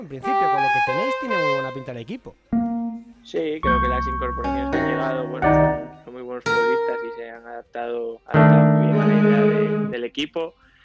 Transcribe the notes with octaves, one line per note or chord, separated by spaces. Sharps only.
G4
G#5
C5
C5
A#3
C2 F3 A#3 C#6 G6
C#4
D#3 F#4 A#4 E5
C2 C3 D#3 D#4 D5 F#5
A#4
D#3 A3 D4
G#3